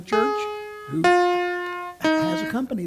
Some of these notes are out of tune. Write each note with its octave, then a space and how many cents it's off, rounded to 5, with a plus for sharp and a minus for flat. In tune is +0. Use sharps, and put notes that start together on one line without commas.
G#4 +15
F4 +25
D#4 +20